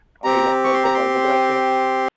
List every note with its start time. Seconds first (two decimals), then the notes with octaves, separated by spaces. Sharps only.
0.24 C4 G4 A#5
0.64 C#6
0.73 C6
0.84 A#5
0.94 C6